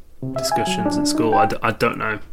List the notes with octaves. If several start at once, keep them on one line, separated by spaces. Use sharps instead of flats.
C3
E5
G#5
F#3
D4
D#4
G5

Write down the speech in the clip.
discussions at school. I, d- I don't know.